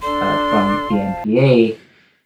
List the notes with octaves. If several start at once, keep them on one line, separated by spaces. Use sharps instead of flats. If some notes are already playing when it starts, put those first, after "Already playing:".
D4 A4 D5 C6
C5 F5 A5